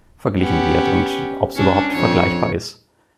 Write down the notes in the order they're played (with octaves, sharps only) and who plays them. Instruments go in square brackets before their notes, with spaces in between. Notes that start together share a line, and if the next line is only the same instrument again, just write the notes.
[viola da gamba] B3 C#4 G4
C#4 D4
F2 C#5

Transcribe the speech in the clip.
verglichen wird und ob es überhaupt vergleichbar ist.